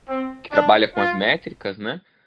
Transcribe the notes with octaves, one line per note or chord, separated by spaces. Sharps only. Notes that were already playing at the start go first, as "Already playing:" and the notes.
C4
D4
F4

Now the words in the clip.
que trabalha com as métricas, né?